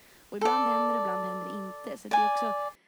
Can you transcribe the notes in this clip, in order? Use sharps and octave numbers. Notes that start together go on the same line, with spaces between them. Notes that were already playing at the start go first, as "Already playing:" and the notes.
A4 D5
D5 G#5